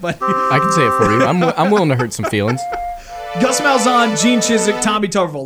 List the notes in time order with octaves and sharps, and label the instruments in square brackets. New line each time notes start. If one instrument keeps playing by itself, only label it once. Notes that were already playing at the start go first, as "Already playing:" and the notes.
[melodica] C4 G4
[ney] F5
[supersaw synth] A4 B4 D5 [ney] F5
[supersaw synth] B3 A4 [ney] D#5